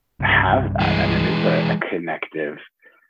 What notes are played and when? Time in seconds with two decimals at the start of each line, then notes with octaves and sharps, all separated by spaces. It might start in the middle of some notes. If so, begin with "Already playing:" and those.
0.20 C2 G2 C#3
0.80 E3 G#3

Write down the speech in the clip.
have that and it is a, a connective